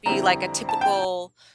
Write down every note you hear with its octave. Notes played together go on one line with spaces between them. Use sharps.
F2 D3 G3 C4 E4 A#5
A5
G5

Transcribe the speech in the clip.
be like a typical